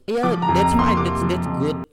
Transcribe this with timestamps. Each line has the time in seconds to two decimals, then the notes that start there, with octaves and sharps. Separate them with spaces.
0.23 F3 D6
0.42 A#5
0.49 F2
0.60 A#5
0.73 A#3
0.79 C6
0.97 C3 D6
1.21 F3
1.46 F2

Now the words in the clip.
Ya that's fine that's that's good.